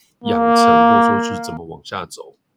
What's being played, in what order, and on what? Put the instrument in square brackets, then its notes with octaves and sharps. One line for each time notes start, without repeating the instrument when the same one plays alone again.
[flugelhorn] A#3